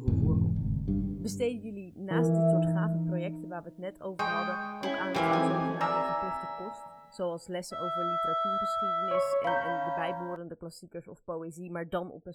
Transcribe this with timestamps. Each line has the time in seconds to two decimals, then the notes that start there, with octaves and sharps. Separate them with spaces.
0.08 E1 G#2 C3 E3
0.56 G1
0.88 G2
2.11 E3 A#4
2.29 E5
2.52 D#4
4.19 G#3 G5 C#6 D#6
4.83 C#4 E4
5.14 E3 A#3 C4 G4 C#5
5.33 C4 D#4 A4 G#5
5.81 D5 E5 G#5 A#5 E6
7.71 E5
9.11 C#5 C#6
9.44 C#4 F5 A#5 B5 G6